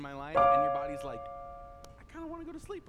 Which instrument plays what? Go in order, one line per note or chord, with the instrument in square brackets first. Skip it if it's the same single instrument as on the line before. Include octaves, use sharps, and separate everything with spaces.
[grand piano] C#5 F5 D6